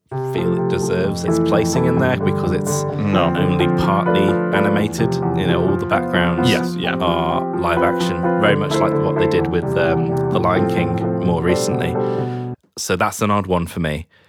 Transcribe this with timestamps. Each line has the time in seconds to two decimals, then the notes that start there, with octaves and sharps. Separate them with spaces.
0.11 C3
0.34 F3 A3
0.57 C3
0.81 F3 A3
1.04 F2
1.27 E3 A3 E4 A4
1.51 F2
1.73 E3 A3 E4 A4
1.97 G2
2.20 D3 G3
2.44 G2
2.67 D3 G3
2.90 D3
3.13 F3 C4
3.36 D3
3.59 F3 C4
3.82 F3
4.06 A3 D4 F4 B4
4.28 F3
4.52 A3 D4 F4 B4
4.76 E2
4.98 C3 F3
5.22 E2
5.44 C3 F3
5.68 F3
5.91 B3 F4 C5
6.14 F3
6.38 B3 F4 C5
6.60 F3
6.84 C4 G4
7.07 F3
7.30 C4 G4
7.54 F3
7.76 C4 F4 B4
8.00 F3
8.23 C4 F4 B4
8.47 D3
8.69 A3 E4 A4 C5
8.92 D3
9.16 A3 E4 A4 C5
9.38 E2
9.62 C3 G3
9.85 E2
10.09 C3 G3
10.32 A2
10.55 F3 A3 C4
10.78 A2
11.01 F3 A3 C4
11.25 B2
11.47 G3 D4 A4 C5
11.71 B2
11.95 G3 D4 A4 C5
12.17 B2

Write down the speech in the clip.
feel it deserves its placing in there because it's No. only partly animated. You know, all the backgrounds Yes, yeah. are live action, very much like what they did with um, The Lion King more recently. So that's an odd one for me.